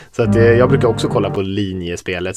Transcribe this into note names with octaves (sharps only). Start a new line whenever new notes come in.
G#1 G3 G#3
D3 A#3
A#2 D3 D#3 G3